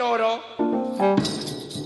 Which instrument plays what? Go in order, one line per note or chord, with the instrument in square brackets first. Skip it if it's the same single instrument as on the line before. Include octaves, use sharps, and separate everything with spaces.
[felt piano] A#3 D4 F4
A#3 C4 D4
[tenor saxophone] G3 [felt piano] G#5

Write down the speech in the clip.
oro.